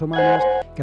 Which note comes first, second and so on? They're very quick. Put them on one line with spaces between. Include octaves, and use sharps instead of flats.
G#5 F#5 C5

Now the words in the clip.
humanes, que